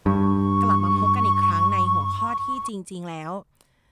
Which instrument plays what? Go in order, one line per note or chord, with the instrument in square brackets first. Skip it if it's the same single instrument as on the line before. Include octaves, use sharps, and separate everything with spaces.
[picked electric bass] G2 [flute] C#6